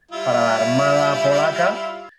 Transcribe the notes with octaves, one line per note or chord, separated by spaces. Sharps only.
G3 E4 F4